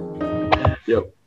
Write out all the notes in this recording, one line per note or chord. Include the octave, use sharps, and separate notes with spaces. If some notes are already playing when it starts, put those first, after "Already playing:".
Already playing: F2 D#3 G#3
D#4
C3